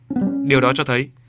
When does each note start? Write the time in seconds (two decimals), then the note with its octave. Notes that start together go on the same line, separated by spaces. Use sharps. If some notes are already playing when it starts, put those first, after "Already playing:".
0.10 C#4
0.16 B3
0.21 G3
0.27 C#4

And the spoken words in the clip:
Điều đó cho thấy